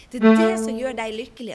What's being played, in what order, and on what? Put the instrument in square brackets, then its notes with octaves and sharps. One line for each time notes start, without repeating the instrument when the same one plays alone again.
[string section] A3